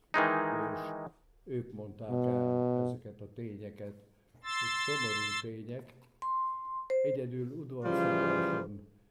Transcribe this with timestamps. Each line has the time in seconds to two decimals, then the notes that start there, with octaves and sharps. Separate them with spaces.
0.14 D#3 E3 G#3 D#4
2.10 B2
4.44 C6 E6 A6
6.22 C6
6.90 C5
7.83 C#3 E3 F3 G3 F4